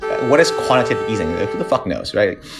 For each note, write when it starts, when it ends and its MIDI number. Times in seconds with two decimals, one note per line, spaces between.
0.02 1.91 67
0.02 1.91 69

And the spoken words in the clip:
what is quantitative easing? Like, who the fuck knows, right?